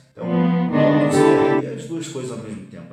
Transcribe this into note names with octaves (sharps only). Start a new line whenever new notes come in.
F3 B3
D3 D#3 G#3 B3 D4 D#5
D3 E4 G4 A4